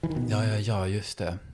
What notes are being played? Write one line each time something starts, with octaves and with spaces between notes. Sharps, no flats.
E3
D#3
B2